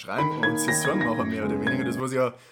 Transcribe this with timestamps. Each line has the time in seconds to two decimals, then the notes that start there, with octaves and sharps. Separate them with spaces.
0.18 D#3 B5
0.43 A#3 D#4 G#6
0.68 D#3 A#6
0.85 G#6
0.93 A#3 D#4
1.01 A#6
1.18 F#2
1.42 C#3 G#3 B3
1.67 F#2 G#6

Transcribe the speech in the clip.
schreiben und sie Sorgen machen, mehr oder weniger. Das was ja,